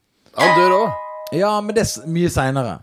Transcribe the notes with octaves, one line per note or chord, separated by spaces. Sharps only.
D#5 G#5 B5 C6